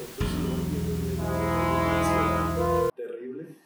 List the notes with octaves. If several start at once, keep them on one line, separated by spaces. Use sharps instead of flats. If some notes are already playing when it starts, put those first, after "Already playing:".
E1 B1
G#2 G#3 E4
F4 A#4 B4